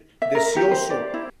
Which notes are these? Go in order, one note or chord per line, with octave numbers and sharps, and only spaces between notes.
E5
A#4
G4
C5
D5
E4